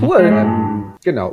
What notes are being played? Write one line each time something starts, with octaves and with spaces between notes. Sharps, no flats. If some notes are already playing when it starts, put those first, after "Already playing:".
G#3
G#2
G2